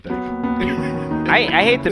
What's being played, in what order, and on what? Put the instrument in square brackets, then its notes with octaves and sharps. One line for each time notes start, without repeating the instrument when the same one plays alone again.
[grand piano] F#3 B3
D#2
D#2 B3
F#3
D#3 C#4
D#3
D#2 D#4
F#3
D#2 E4
C#3